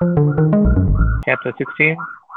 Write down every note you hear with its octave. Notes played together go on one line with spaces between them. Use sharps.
F3
D3
D#3
G#3
B1
F#2
G1
A1